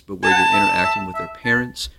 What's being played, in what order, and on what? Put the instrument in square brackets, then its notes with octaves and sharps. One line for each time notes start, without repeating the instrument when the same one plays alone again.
[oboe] G#5 [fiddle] A5
[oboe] F#5
G#5
E5
E5
E5
A5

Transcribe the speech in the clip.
but where you're interacting with their parents,